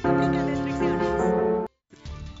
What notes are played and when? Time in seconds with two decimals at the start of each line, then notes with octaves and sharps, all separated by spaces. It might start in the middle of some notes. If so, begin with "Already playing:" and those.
0.04 C#3 F3
0.80 F3 G#3
0.99 F3 G#3
1.19 F#3 A3
1.38 F#3 A3